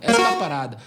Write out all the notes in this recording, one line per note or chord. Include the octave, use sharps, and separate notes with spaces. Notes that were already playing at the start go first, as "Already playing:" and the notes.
A#3
A#4
F#4